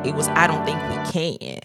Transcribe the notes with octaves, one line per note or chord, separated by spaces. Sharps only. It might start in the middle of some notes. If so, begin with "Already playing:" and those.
Already playing: F#2 D3 A3 D4
G4 B4
B4 D5